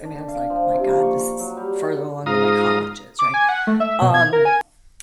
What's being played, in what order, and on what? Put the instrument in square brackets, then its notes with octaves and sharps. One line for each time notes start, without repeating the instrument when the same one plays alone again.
[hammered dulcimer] D4
F5
F3
C3
A#3
C#6
C#6
F#3
G3
F#5
[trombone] G#2 [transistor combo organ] F4 A#5 D#6
[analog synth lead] D6
G#5
F#5
A3
E5
B2
G#6
A#4
G#5